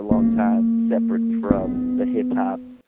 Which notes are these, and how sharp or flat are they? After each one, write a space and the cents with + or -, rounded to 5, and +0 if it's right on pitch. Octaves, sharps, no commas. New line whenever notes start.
A#3 -30
B3 +30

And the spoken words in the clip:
a long time, separate from the hip hop.